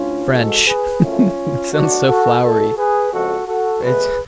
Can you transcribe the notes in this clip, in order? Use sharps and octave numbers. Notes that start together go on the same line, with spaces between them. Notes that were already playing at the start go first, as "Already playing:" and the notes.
Already playing: C#4 F4
G#2 G#3 F#4 A4
G#4 B4
F#2 F3 A3 C#4 F4
B2 F#3 A3 D4 F#4
F#4 A4
B2 A3 F#4 A4
G#4 B4
F2 C#3 F3 G#3 F#4 A4
F#4 A4
B2 F#3 A3 G#4 B4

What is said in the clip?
French. sounds so flowery. it's,